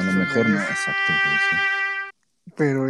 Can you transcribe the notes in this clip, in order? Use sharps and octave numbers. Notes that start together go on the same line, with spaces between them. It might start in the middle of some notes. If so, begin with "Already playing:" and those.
Already playing: F4
D#4
F4
G4